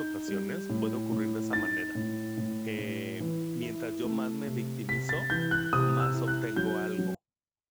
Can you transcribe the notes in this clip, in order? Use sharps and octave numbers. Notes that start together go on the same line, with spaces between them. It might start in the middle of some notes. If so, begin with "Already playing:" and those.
Already playing: D#4 G6
G3
A2
A2
D#4 A6
A2
A2
A2
E3
E4
A3
C3
C3 B6
A6
E3 G6
F#6
C3 D#6
E6
E4
F#6
F#3 G6
F#3